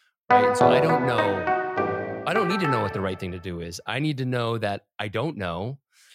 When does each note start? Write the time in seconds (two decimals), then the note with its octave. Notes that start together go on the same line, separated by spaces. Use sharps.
0.31 B3
0.61 E2 B2
0.89 B3
1.18 D#4
1.47 F#4
1.76 A1 G2 D#3 G4
2.36 G4
2.50 A4
2.64 A4